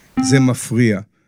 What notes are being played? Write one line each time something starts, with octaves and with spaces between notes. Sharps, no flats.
C4